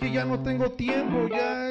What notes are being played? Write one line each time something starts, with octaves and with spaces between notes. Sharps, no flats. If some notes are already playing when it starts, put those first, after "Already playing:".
C3
A3 C4 D#4 F#4
F3 D4 E4
A4 E5 G#5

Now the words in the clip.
que ya no tengo tiempo, ya